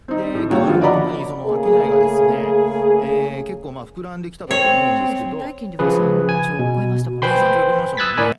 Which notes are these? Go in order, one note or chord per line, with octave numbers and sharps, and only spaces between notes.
C4 D#4
A2
G2 C#3 A#3 F#4 C#5 G5
D3 F3 B3 F4 F#4
D5 D#5 F#5 A#5 B5 D6
C#3 A3 A#3 G#4
C4 C#5
C#3 F3 G#4 B4
G#5
B2
B4 C5 G5 G#5 B5 C6
D#6 E6 F#6 G#6 A6 B6
A2 A#4 D5 G#5 B5 B6